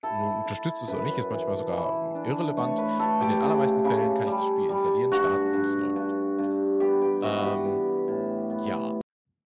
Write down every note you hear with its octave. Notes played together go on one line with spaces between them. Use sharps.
E4 A4
E4
F#2 B4
E3
E3
D4
A3 C#5
B4
A3 A4
G4
C#3
C#3
G3
G3
G2 F#4
G2
G2
G2
B3 G4
G4
E3 F#4
G4
B3
A2
B3